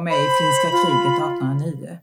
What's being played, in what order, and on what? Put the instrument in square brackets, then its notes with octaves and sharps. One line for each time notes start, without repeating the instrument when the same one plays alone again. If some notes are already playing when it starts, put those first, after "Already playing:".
[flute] C5 [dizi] B5
[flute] F4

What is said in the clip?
med i finska kriget 1809.